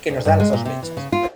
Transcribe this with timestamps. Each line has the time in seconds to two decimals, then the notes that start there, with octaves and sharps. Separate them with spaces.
0.10 D2
0.25 G2
0.40 G#3
0.53 A#2
0.65 C3
0.83 E3
0.97 C#3
1.12 F4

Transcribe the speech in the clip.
que nos dan las sospechas.